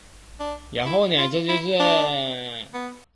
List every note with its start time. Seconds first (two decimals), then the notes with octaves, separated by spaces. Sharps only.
0.40 D4
0.86 E4
1.18 F4
1.49 E4
1.80 D4
2.74 B3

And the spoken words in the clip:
然后呢，这就是